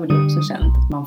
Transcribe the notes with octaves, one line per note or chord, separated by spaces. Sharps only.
D3 G3 D#6
B1